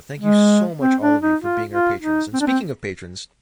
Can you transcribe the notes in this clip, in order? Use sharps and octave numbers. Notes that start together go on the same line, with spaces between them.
G#3
C4
D4
D#4
F4
F4
D#4
C4
D4
C4